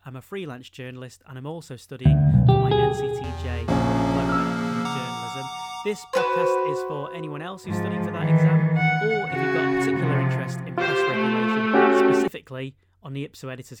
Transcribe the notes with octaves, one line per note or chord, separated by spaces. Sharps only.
D2
B1
G4
G#4
E2
A#1 C#3 F3 A#3 C#4
E6 F6
F#5 A#5 D6
F#4 B4 C5
G#2 F3
D#3 E3
F#5
C#3 F#4
C3 F3
F4 G4 C5
A3
C#4 F#4 G4